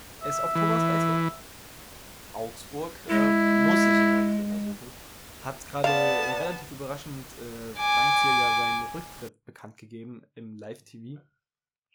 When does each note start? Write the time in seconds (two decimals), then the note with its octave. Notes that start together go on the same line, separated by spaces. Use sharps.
0.23 E5
0.55 E3
3.10 G#3 E4
5.84 B3 A#4 C5 D5 F5 A5
7.78 G#5 D6